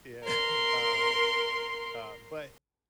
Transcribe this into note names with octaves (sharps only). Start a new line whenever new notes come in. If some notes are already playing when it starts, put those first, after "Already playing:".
A#4 C6